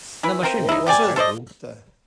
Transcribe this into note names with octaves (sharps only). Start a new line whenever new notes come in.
E3 E4 B4 B5
C4 A#4 C5
D#4 E4
C3 G4 D5 G#5
A4 C5 D5 D#5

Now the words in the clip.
那么甚至也不排除对，